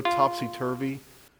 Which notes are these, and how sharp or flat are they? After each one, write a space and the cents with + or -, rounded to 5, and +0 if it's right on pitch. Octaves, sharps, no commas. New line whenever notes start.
F4 -10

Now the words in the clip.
topsy turvy,